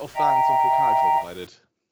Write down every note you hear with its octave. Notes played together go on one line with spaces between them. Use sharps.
D#5 E5 G5 A#5